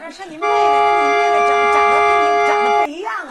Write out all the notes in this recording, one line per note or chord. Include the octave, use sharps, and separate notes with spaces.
G#4 F5 D6